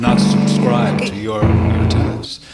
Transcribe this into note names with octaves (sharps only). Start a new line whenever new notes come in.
D3 G3 A3
A#1 F2 A2 E3